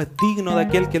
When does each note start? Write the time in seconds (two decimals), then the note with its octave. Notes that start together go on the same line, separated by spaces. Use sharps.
0.19 C6
0.50 G#3 F#5
0.69 G1 A#4